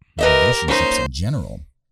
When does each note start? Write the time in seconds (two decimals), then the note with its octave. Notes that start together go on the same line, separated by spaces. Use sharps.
0.19 G4 A#4 B4 D#5 E5
0.68 A#3 C#4 D#4 C5